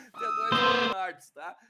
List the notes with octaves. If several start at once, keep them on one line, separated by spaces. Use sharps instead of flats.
D#6 E6
A#3 B4 C5